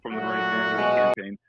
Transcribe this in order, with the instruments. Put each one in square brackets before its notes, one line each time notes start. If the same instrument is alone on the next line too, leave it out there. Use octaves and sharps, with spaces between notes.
[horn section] A#2 F#3 A3 F#4
B2 G#3